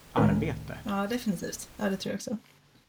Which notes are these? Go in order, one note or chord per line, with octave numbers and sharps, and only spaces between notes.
C#2 A2 D#3 C#4 A#4 B4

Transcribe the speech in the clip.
arbete. Mm. Ja, definitivt. Ja, det tror jag också.